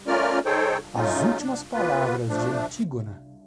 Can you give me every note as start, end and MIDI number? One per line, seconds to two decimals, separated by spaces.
0.07 0.39 57
0.07 0.39 61
0.07 0.39 65
0.07 0.39 70
0.07 0.39 74
0.07 0.39 89
0.46 0.78 63
0.46 0.78 68
0.46 0.78 69
0.46 0.78 72
0.46 0.78 73
0.46 0.78 79
0.96 1.38 54
0.96 1.38 56
0.96 1.38 57
0.96 1.38 61
0.96 1.38 63
0.96 1.38 65
1.40 1.61 62
1.73 2.16 58
1.73 2.16 59
1.73 2.16 65
1.73 2.16 71
2.28 2.66 53
2.28 2.66 57
2.28 2.66 62